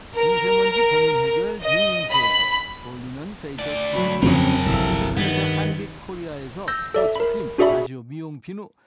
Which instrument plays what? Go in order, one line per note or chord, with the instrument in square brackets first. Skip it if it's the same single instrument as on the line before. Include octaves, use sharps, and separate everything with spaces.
[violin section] A#4
D#5
B5
[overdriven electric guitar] D2 D5
[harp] F#3 F#4 B5
[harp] G1 F2 [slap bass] C#3 F3 C4 [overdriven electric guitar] G#4 A#4
[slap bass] G1 C2 [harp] A4 E5 F5
[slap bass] G2 D#3 [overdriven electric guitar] B3
[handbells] E6 G6 A#6
A4 D5 E5
A#4 B5
D4 F#4 G#4 D5 E5 B5